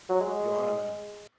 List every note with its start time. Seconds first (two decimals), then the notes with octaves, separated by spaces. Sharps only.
0.09 F#3
0.20 G#3